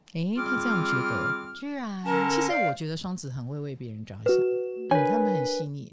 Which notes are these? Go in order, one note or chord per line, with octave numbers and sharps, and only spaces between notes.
G3 C4 F4 G#4 D6 F6
D3 C#4 A#4 A5
C5 D5 F5
F#4 B4 E7
D4 A#4 B4 C#5 G#5